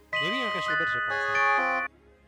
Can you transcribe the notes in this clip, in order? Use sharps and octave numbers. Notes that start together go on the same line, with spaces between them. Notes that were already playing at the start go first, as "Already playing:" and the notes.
D#5 C6 B6 D#7 F#7
D#6 F#6 A6
G#4 C#5 G#5
C#6 A6 D7
C4 F4